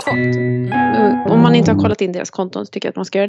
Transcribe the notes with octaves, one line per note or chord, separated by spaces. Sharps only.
B2 B6
B3 G#5
E3 G3
G2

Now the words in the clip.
två. Mm. Om man inte har kollat in deras konton så tycker jag att man ska göra